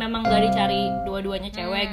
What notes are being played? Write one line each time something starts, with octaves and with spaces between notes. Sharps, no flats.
C3 G3 F5